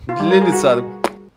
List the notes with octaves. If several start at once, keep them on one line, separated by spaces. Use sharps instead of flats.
F4
G3
A#4
G#4
F#4